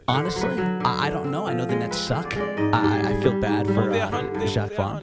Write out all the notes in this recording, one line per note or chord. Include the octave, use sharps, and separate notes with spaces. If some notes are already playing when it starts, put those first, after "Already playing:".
F#5
D3
C5
F#3
B4
F#3
D3
D3
C4
F3
G#3
C4 B4
C5
D3
D5
G#3 D5
G#2 D#5
D5
G#2 G4
G#4
G3
G#4
G3 G4
G#2
G3
G2
D3
G2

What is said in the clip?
Honestly, I, I don't know. I know the Nets suck. I, I- feel bad for oh, uh, they're- Jacque Vaughn.